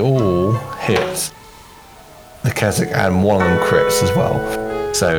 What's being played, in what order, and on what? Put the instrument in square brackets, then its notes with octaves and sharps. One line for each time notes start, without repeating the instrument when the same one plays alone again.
[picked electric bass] G#1 C#3 [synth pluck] G#3 B5 E6 [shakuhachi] C#6
[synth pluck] C5 A5
[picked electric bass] D#3 [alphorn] F#3 [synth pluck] G#3
[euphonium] D3
[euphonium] G#3 [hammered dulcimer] F#4 A4 C#6 [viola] B4
[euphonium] A2
[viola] G#4